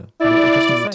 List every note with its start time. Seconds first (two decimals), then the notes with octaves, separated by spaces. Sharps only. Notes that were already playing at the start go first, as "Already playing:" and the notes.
0.20 E4 D5